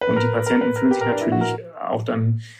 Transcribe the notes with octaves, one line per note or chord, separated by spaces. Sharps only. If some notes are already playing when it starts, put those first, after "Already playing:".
B4
A#4
A#4
B4
A#4
G4
A#4
D4
E4
F#4
A#4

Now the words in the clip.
Und die Patienten fühlen sich natürlich auch dann